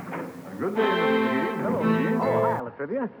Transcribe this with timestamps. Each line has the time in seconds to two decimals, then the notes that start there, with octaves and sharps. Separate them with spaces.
0.75 A3 C4 G4 A5
1.77 E3 A3
2.21 A#2 A4 C5 E5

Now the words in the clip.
Good day, Mrs. McGee. Hello, McGee. Oh, hi, La Trivia.